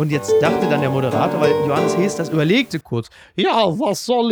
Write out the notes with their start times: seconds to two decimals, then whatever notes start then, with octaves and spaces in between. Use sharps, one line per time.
0.12 G2
0.28 A4
0.45 D3 F#3 A#3 C#4 G4
0.62 G#4
0.78 G2
1.11 D3 F#3 A#3 C#4
1.43 G2 A#4
1.76 D3 F3 A3 G4